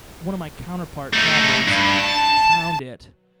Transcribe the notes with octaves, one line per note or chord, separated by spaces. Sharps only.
A3 D#4
G2
A5